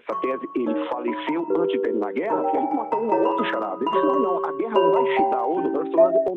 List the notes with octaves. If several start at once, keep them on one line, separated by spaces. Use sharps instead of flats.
C#6
D#4 A#4 C#5
B5
A#5
D#4 G4 B4
D#4 A#4 C#5 A#5
G5
G#5
G#5
A#5
E4 G#4 C#5 A#5
B5
D#6
B5
G4 C#5 C#6
C#6
G4 C#5 B5
A#5
G5
C#4 E4 G4
E5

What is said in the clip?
essa tese, ele faleceu antes de terminar a guerra, ele matou uma outra charada. Ele disse, não, não, a guerra não vai se dar ou no Russland ou